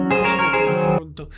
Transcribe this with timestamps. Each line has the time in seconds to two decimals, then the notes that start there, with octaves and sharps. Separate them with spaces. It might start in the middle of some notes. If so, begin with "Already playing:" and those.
Already playing: F#3 C#4
0.11 G#4 C5
0.24 A#4 C#5
0.39 A#4 C#5
0.53 G#4 C5
0.67 D#3 F#3 C4